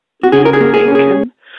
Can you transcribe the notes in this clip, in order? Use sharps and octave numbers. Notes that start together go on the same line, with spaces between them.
F#4
C#3 G#4
A#4
G#4
A#3
G#4
C#4
G#4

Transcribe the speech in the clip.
Leben denken,